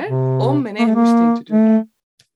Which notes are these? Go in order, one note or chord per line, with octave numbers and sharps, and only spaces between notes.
C3
A#3
A3
A#3
A3